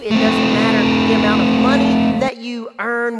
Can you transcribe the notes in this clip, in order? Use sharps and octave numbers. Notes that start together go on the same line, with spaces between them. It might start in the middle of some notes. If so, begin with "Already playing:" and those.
A3 C4